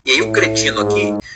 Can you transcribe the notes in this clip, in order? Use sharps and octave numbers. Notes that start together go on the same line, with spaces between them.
A2
G#2